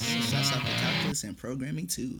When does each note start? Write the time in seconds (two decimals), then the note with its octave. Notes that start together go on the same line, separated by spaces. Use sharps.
0.02 A#2
0.31 C#3
0.64 A#2 D4
0.84 E3 G3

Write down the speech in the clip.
I am- Shouts out to calculus and programming too.